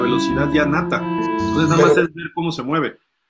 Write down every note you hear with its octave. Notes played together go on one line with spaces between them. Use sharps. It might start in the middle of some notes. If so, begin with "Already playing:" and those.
Already playing: G3 E4
C#3
D2
F3
F3
F3 E4
A3
F#2
D3